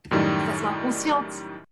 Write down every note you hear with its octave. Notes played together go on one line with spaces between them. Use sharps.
F#2 A2 D#3 G3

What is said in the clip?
de façon inconsciente.